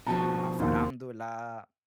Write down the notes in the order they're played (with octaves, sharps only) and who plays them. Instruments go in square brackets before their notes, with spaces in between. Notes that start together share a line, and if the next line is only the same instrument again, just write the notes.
[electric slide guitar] B2 F3 [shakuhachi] F#4 [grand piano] A5
[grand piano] D#2 [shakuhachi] C6